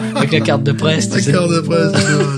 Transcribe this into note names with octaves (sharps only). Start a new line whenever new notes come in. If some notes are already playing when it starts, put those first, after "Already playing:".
Already playing: B2 A3
A2
G3
D3
G3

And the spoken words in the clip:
avec la carte de presse. La sais. carte de presse,